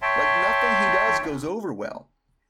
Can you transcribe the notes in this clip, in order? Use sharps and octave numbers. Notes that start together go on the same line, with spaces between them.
C#5 E5 G5 A5 C6